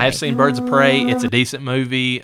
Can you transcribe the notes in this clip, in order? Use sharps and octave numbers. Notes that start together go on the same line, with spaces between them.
A#3
B3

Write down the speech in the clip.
I have seen Birds of Prey. It's a decent movie.